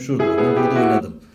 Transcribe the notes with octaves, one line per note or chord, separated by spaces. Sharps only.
E4 G#4
B3 G#4
B3 G4
E4 F#4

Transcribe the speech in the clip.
Şurada oynadım. Burada oynadım.